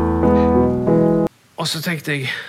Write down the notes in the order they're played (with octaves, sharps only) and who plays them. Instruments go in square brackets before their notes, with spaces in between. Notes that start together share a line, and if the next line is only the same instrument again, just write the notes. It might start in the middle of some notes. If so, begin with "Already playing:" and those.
Already playing: [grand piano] E2 A3
[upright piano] G#3 [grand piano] B3
[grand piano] B2 [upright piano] F#3
[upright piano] E3 [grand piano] G#3